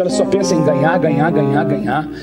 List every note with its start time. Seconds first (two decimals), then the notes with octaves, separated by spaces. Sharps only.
0.09 G#3 C4
0.25 G3
0.33 C4
0.41 F3
0.52 A#3
0.58 C4
1.06 E3 A#3
1.30 C#3 G#3
1.55 C3